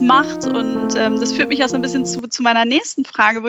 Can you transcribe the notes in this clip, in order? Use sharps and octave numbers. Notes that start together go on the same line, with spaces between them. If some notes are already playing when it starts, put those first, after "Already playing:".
Already playing: F3
D#4
C4
A3
C4
A#3
F3
F3